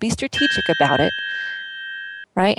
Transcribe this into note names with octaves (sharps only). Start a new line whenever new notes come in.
G6 G#6 A#6 E7 G7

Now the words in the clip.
Be strategic about it, right?